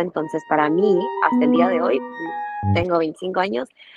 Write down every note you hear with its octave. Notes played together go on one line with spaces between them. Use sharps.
A#5
G#4
G4
A#5
B5
B3
D6
B4
A#5
A#6
G#5
G2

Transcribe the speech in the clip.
Entonces, para mí, hasta el día de hoy, tengo 25 años,